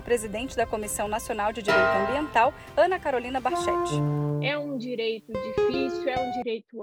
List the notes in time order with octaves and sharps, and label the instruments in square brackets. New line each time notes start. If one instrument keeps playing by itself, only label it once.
[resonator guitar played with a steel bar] G#2 C4 A#4 E5
[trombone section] F4
D3
[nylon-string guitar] C5
G#4
F4
F#5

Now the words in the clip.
presidente da Comissão Nacional de Direito Ambiental, Ana Carolina Barchetti. É um direito difícil, é um direito